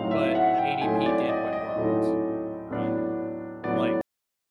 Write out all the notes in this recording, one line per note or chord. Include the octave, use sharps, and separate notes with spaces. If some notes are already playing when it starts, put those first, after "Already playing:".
Already playing: A2 F#3 A3 C4 D#4 F5
E5
F#5
G5
A2 F#3 A3 C4 D#4 G#5
D5
D#5
D#5
A2 F#3 A3 C4 D#4
A2 F#3 B3 D4
A2 F#3 B3 D4 D5